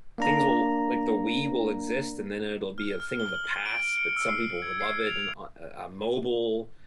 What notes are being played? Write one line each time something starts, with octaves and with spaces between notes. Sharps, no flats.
A#3 D4 A#5
F6
F6
G7
F#7
D7
D7
C#7
E6
C7
G#6
C7
F7